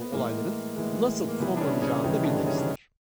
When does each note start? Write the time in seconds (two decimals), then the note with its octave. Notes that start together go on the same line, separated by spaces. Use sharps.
0.01 B3
0.12 A2 E3 G#3 A#3
0.76 A2 E3 G#3
1.28 A#3
1.40 C3 E3 G3 B3
1.57 D4
1.61 C#3 C#4
1.82 C#3 C#4
2.03 C3 D#3 E3 G3 D#4
2.24 D3 D4
2.46 C#3 C#4
2.57 D4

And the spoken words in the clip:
olayların nasıl sonlanacağını da bilmek ister.